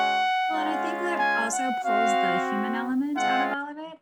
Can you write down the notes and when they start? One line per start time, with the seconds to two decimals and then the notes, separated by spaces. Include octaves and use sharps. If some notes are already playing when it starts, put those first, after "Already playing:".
Already playing: G#3 C#4 F#4 F#5
0.52 G#3 C#4 F4
1.17 G#5
1.51 F#5
1.83 C4 F#4 F5
3.15 G#3 C4 F4 F#5